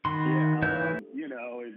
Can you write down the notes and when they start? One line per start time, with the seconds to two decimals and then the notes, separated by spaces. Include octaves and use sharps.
0.05 D#3 F#4 B5 C6
0.62 E3 E4 B4 C#5 G6